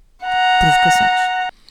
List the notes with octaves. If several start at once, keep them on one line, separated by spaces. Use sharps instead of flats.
F#5 A#5